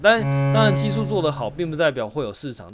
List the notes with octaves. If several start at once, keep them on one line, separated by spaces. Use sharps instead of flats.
C#3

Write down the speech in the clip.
但当然，技术做得好，并不代表会有市场。